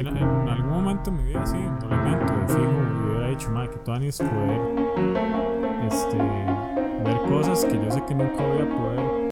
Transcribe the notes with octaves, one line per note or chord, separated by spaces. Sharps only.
C#3
C3 D#3
A2 C3
A2 C3
A#2 C#3
A2 C3
C3 D#3
C#3 F3
A#3 C#4
A#3 C#4
F#3 A#3
A3 C4
A#3 C#4
A3 C4
A#3 C#4
C#4 F4
C#4 F4
C4 D#4
A#3 C#4
F#3 A#3
A#3 C#4
C4 D#4
C#4 F4
C4 D#4
A#3 C#4
D#4
C#4
C4
A#3 C#4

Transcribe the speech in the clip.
En, como- en algún momento de mi vida, sí, no le miento, de fijo, hubiera dicho, mae, que es poder este, ver cosas que yo sé que nunca voy a poder